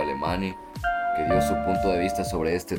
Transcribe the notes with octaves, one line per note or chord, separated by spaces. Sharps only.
A#5
F5 F6 G6
D2 D5